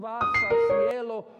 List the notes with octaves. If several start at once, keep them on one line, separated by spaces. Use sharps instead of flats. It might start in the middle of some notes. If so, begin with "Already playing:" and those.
D#6
C7
A#4
C#5